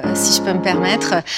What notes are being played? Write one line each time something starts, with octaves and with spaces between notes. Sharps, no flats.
G#2 F3 G#3 C#4
D#3 A#3 C#4 G#4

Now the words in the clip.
si je peux me permettre,